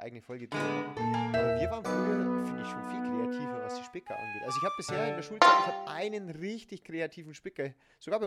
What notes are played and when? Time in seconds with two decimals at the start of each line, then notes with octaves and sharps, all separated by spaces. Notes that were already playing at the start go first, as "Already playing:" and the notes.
0.52 D3 G#3 B3
0.97 A#2 A#3 A4 A5
1.14 A#3 G#5
1.34 E2 A#4 E5 G6
1.85 B1 B3 B4 D6
4.07 G#5
4.47 D6
4.89 D3 A4
5.42 G3 F4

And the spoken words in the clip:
eigene Folge drüber machen. Aber wir waren früher, finde ich, schon viel kreativer, was die Spicker angeht. Also ich habe bisher in der Schulzeit, ich habe einen richtig kreativen Spicker, sogar bei